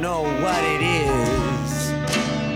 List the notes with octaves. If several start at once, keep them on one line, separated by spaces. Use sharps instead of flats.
D#4
G4
G#4
D#4
C#4